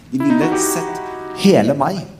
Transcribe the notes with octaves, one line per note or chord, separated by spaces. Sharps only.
E4
D#4
F#4
G4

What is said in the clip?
De ville sett hele meg